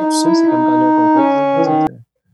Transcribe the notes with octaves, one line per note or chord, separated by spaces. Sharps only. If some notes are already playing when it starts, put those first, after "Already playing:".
Already playing: D#4
E4
D#4
C#4
E3
D#3